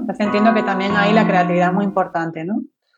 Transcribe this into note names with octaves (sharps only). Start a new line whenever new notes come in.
B3 F#4 G#4
F3 D#4 F4 F#4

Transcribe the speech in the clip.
Entonces entiendo que también ahí la creatividad muy importante, ¿no?